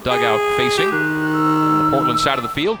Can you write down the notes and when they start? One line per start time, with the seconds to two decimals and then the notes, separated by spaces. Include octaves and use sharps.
0.10 G#4
0.78 G4
0.92 D#3 F#6
1.34 E6